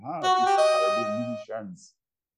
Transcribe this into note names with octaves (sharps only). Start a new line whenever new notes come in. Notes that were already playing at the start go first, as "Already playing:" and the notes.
F#4
F#4
G4
D#5